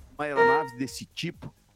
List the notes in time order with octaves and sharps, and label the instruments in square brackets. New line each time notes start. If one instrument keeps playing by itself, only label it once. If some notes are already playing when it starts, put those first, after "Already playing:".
[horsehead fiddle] A#4